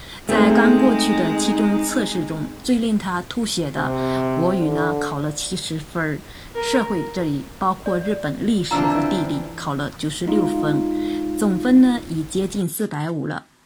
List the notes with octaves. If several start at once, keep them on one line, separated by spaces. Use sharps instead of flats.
G#3 A3 C4 D#4 G#4 C5
C3
D3
A#4
D5
D3 E3 C4 D4 F4 A#5 E6
G#3 D#4 F4